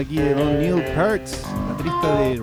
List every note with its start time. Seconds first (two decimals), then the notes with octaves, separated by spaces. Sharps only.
0.17 C#3
0.38 D3
0.77 C3
1.44 G1
1.87 F4
2.03 G#3